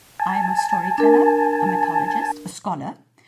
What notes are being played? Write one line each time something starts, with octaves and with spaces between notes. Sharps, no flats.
G#5 A5
D4 A#4